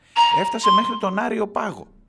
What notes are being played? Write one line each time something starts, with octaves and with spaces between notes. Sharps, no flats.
A#5
C6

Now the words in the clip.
Έφτασε μέχρι τον Άριο Πάγο.